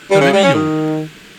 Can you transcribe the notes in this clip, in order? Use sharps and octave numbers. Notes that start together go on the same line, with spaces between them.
G3
C#3
G3
C#4
D#3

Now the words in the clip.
Tôi lấy ví dụ,